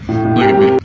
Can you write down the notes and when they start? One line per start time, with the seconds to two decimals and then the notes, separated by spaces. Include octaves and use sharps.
0.09 A2
0.25 A2
0.41 C3 G4 A#4
0.57 C3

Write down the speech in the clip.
look at me.